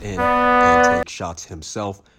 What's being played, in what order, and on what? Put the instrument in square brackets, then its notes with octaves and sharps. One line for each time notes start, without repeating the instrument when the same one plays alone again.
[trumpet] B3 [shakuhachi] D5